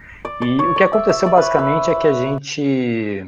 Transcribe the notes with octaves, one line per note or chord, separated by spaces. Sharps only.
D5
D5
C#5
D5
E5
E5
D5
B4 C#5
B4